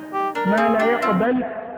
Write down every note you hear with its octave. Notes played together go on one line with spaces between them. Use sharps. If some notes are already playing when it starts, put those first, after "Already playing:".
Already playing: D#4
G4
D4 A#4
A#4
C4 G#4
D4 G4
C4 F4